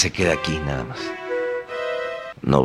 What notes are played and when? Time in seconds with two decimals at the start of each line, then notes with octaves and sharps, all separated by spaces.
0.20 G4 C5
0.94 E4 F#4
1.30 B4
1.69 B4 C5 D#5 E5